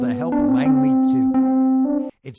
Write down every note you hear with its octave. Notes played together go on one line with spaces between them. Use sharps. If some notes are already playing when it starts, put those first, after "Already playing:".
Already playing: B3
D4
C4
C4
C4
D4